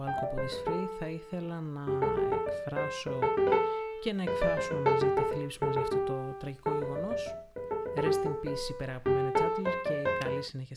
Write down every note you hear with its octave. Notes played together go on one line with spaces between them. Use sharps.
G5
E5
D5
C5
B4
A4
G4
A4
G4
A4
D5
C5
B4
A4
G4
B4
A4
B4
D5
C5
B4
A4
G4
A4
B4
A4
A4
G4
A4
B4
D5
D5
E5
B4
A4
B4
A4
G4
A4
B4
G4
A4
C5
D5
C5
B4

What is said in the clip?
Alco Bodies Free θα ήθελα να εκφράσω και να εκφράσουμε μαζί τη θλίψη μας για αυτό το τραγικό γεγονός. Rest in peace υπεραγαπημένε Τσάτλερ και καλή συνέχεια